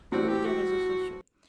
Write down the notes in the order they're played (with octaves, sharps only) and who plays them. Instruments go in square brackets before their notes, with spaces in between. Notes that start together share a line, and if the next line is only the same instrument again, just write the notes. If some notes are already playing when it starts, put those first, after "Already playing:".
[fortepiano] A2 E3 G3 C4 [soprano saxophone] F#4
[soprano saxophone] G4
F#4